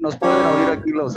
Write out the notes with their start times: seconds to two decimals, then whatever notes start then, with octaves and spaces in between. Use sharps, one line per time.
0.22 D#3 G3 C#4 G4 C#5